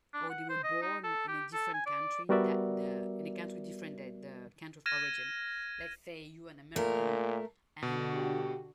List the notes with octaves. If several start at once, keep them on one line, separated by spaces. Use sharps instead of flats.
D4
F#5
C5
D#5
D#4
A4
G4
A4
G#5
D5
G3 B3 F#4 A#4 D5 E5
F6 G#6 A#6 D#7 E7
A#2 A3 A#4
B2 D3 F#4
G4